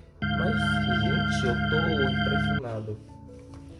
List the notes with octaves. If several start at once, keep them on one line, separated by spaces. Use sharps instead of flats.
D2 G#2 F5 G6